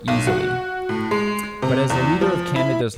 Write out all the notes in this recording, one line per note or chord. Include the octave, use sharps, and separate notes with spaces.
B1
F#4
A2
G#3
C3
E2
F3
E4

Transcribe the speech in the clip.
easily. But as the leader of Canada's